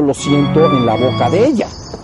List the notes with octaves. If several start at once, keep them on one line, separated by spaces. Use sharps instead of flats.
C#3 F#3 C#6
D6
A2 E3 G3 C#6